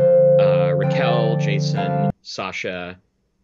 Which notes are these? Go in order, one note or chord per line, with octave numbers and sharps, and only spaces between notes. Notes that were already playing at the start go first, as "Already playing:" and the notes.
Already playing: D3 F3 C4 C5 F5
D3 F3 C4 G5
A5
D5 G5
D3 G3 C4 F5 A5